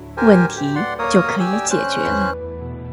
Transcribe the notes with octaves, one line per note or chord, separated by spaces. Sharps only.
G4 A#4 C5 G#5
G4
D5 F#5 C6
A#3 A#4 C#5 D#6
G4 G#5 E6
C#4 C5 F#6